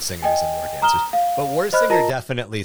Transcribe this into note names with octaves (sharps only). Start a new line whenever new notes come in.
D#5 G5 G#5
A#5 D#6 F6 E7 G7
F5
C5 D#5 B5 F6 F#6
F4 A#4 D#5 A5 A#5 A#6